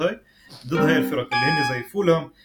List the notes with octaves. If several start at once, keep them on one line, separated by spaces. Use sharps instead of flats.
G3 C4 A#4
G#5 D6 D7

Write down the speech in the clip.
هاي ضد هاي الفرق اللي هن زي فولهام